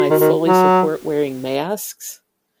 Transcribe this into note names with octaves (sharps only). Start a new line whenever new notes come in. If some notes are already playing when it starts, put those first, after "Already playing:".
Already playing: F#4
D#3
D#3
F#3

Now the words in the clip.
I fully support wearing masks,